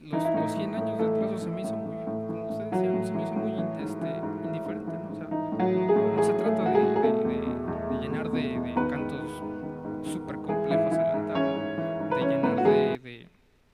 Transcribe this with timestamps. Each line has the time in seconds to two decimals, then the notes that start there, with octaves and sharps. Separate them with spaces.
0.13 E3 D#4
0.25 E4
0.34 A2 D#4
0.57 E3
0.77 A2
0.99 E3 A3 A4
1.21 A2
1.42 E3
1.64 A2
1.86 E3
2.07 A2
2.29 E3
2.50 A2
2.71 E3 F#3 F#4
2.94 A2
3.15 E3
3.36 A2
3.58 E3
3.79 G#2
4.01 E3
4.23 G#2
4.44 E3
4.66 G#2
4.88 E3
5.09 G#2
5.31 E3 D#4
5.52 A2
5.59 F#3 F#4
5.74 E3
5.88 G#3 G#4
5.96 A2
6.05 A4
6.17 E3 G#3 G#4
6.38 A2
6.46 A3 A4
6.60 E3
6.66 F#4
6.74 G#3 G#4
6.83 A2
6.96 G#4
7.03 B2 A3 A4
7.25 E2
7.47 B2
7.68 E2
7.90 B2
8.11 E2
8.33 B2
8.55 E2
8.76 D#3 B3 B4
8.98 G#2
9.19 D#3
9.41 G#2
9.63 D#3
9.84 G#2
10.06 D#3
10.27 G#2
10.48 E3 G#3 G#4
10.70 G#2 E3 E4
10.91 E3 E4
11.14 G#2
11.35 E3 C#4 C#5
11.56 G#2
11.78 E3
12.00 G#2
12.11 B4
12.21 E3 C#4 C#5
12.43 A2 B3 B4
12.58 F#4
12.64 E3 G#3 G#4